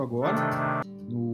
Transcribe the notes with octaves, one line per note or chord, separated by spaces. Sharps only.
C3 D#3 A3 D4 A4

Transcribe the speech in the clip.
agora, no